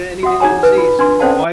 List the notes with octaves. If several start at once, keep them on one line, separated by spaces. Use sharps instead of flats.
F#4 E5 F#5 D#6
D#4 G#4 C#5 G#5 A#5
B4
F4
D4 B4 C6
C#4 A4 C5 D5 F5 A5